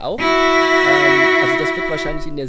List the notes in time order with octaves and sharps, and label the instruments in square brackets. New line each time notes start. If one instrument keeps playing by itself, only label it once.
[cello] E4 F#4